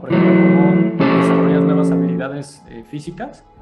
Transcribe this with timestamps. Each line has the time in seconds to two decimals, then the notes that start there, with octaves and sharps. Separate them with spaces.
0.10 E3 F#3 A3
0.99 F3 C#4 G4 A4